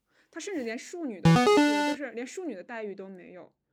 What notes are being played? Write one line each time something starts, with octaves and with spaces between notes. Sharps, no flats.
E3
B3
G#4
D4